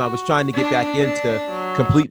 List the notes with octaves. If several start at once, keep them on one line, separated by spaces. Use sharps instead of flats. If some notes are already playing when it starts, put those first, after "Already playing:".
Already playing: F#4
D4
D4
F#3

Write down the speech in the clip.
I was trying to get back in to complete